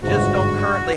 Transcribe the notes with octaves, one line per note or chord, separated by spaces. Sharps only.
G1 G#2 F#4